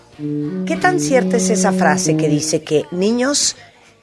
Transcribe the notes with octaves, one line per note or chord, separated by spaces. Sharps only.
D3
F#3
D3
F#3
D#3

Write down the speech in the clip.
¿Qué tan cierta es esa frase que dice que niños